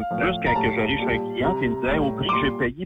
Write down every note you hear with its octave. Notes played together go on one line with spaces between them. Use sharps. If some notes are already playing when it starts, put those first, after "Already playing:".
Already playing: F5
A2 F3
A#5
A2 G3 A5
A#2 G3
C3 G3 A#5
A2 G3
D6
A#2 G3 C6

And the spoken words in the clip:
me frustre quand que j'arrive chez un client et il me dit Hey, au prix que j'ai payé